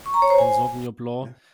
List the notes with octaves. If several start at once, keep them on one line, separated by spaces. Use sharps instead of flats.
C#6
A#5
C#5
C5
G#5